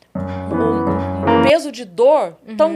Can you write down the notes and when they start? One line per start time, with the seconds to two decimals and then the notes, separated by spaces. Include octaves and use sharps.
0.15 F#2
0.51 E3 B3
0.87 F#2
1.23 C#3 E3 A#3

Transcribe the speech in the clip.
um, um- peso de dor tão Uhum.